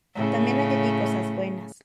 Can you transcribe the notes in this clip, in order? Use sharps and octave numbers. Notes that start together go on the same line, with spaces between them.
A2 C#3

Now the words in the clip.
También hay allí cosas buenas.